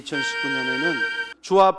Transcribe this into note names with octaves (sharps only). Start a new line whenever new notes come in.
A#4 G6